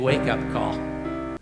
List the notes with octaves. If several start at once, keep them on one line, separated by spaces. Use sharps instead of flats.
C2 C3 D#3 D4
D#4
E4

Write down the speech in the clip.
wake up call.